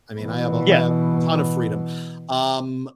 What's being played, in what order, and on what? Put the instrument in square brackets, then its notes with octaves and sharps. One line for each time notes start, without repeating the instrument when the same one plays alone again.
[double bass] B2 E3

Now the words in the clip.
I mean, I have a, I Yeah. have a ton of freedom. Um,